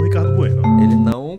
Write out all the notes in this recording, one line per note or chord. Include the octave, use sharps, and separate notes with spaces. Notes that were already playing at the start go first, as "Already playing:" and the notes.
Already playing: G2
C3
A3